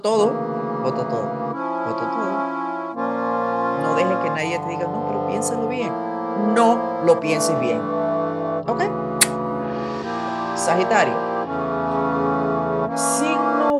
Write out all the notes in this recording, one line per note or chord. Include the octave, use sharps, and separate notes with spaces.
D2 C#3 E3 A#3
F3 C#4 E4
A#2 F3 A#3 C#4 F4
G2 D3 F3
A2 F3 A#3 E4
G2 E3 A3
D2 C#3 E3
A#2 F3 A#3 E4 G4
E2 C#3 E3 A3 C#4
E3 A#3 C#4